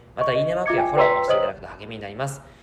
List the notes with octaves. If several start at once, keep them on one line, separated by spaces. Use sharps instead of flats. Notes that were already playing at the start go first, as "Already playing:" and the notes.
D#5 C#6
D#5
F4 E5 D6 G#6 C#7
G5 G#5
B4 G5 A#5 C6 E6 B6
C5 C#5 D#5 D#6 F#7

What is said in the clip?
また、いいねマークやフォローを押していただくと励みになります。